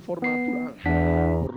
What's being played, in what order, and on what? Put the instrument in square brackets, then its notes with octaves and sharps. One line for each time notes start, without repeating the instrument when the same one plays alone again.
[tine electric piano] B3 C7
[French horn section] E2 [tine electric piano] D4 F#5 B6